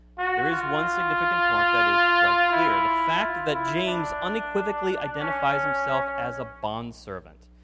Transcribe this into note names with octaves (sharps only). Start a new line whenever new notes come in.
F#4
F4
E4
F4
E4
D4
C#4